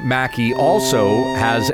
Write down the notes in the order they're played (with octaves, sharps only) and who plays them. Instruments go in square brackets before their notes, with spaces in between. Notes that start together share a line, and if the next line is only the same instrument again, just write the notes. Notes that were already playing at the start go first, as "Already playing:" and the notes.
Already playing: [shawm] A5
[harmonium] C3 [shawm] A#5